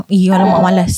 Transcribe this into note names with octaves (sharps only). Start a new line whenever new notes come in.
A#5
G5
E5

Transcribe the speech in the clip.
Eh alamak Mm. malas.